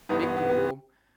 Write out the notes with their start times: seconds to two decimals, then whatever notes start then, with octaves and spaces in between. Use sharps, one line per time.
0.09 G1 G2 E3 B3 D#4
0.23 B3
0.36 B3
0.50 B3